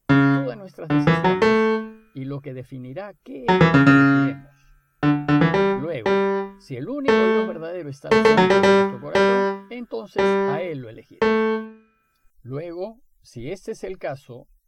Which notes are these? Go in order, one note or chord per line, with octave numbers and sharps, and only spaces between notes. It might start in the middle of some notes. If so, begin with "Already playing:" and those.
C#3
D3
E3
F#3
A3
F#3
E3
C#3
C#3
D3
D3
E3
G3
G3
A3
A3
A3
F#3
G3
G3
G3
G3
A3